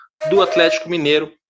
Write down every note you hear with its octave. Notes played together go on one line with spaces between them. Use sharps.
D#5
F5
C5
D#5